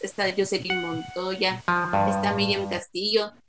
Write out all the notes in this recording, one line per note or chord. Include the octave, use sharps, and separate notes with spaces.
F#5
F3
G2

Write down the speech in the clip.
está Jocelyn Montoya, está Miriam Castillo,